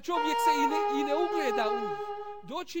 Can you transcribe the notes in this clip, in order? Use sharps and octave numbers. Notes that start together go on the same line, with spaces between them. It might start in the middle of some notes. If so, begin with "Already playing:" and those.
A#4
G#4